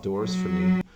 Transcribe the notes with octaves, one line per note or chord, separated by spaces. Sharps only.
F#3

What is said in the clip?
doors for me.